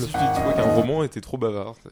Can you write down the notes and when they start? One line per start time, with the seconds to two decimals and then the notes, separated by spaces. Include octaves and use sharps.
0.14 G#1 F#5
0.36 F#2 D#5
0.58 D#2 D#5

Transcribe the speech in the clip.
Si tu trouvais qu'un roman était trop bavard.